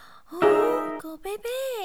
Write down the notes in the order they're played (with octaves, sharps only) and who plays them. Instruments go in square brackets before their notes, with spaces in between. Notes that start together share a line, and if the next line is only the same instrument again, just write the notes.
[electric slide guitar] D#4 A#4 E5 [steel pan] F4 G#4 C#5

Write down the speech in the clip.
：“哦，狗贝贝，